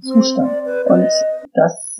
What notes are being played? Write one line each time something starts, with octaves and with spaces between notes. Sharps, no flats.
C4
D5
B4
D#5